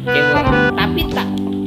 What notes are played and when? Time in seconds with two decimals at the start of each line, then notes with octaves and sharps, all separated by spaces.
0.07 B3
0.34 D4
0.43 C4
0.51 B3